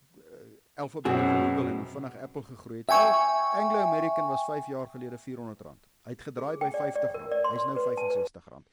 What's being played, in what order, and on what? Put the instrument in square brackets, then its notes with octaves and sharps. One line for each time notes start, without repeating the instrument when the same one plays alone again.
[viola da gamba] F#2 B2 [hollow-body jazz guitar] C4 F#4 G#4
[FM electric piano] E5 G5 G#5 C#6
[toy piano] G#4
G5
D5
D5
A#4
D5
C6
D5
B4
A5
B4